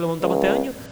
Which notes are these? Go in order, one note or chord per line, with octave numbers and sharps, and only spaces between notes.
C#2